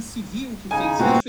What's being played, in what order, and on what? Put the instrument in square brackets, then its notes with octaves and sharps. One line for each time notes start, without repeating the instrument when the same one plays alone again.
[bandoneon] C#3 D#4 [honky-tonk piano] G#5
[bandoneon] G2 C4 F#4 [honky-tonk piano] A#2